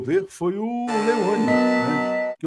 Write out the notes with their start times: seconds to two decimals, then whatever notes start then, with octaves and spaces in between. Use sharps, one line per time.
0.88 D3 A#4 A5
1.47 F#3 B3 D#5 B6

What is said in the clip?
ver, foi o Leone, né? Porque